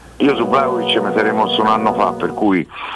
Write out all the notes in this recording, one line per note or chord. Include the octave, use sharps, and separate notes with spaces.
B2 F#3 G#3 A#3 B3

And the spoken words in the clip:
io su Vlaovic mi sarei mosso un anno fa, per cui